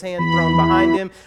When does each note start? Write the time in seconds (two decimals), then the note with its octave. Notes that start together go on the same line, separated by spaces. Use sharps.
0.18 E2 B5
0.54 E3